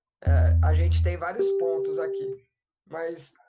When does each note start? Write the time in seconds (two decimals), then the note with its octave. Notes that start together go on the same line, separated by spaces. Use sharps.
0.27 E2
1.39 G4